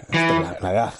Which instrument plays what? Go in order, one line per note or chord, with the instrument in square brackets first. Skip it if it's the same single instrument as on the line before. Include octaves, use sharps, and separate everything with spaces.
[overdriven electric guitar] E3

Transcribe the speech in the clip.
Esto- La, la edad.